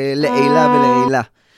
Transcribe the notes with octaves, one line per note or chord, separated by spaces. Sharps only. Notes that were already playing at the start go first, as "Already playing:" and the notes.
B3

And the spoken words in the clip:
לעילה ולעילה.